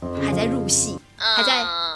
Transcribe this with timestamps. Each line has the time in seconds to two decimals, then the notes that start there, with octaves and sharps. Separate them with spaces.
0.02 F2
0.17 C#3
0.32 F3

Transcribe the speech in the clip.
还在入戏，还在，